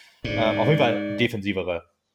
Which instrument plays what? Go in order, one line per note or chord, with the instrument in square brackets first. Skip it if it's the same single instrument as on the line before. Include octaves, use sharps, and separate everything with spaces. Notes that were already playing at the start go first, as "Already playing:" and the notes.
[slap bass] G#2 [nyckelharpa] D5